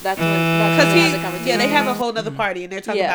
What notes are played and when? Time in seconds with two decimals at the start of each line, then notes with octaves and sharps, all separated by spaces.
0.18 E3
1.52 G#3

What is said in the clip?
That's when. That's when they he, have the conversation. yeah, they have a whole nother party and they're talking Yeah.